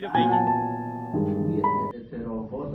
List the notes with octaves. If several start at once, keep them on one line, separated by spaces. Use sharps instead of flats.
A#2 F#3 B3 G#5
A5
A5
G2 D#3 G#3
B5